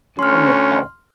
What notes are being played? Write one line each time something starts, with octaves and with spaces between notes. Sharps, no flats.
D2 C#4 C6 F6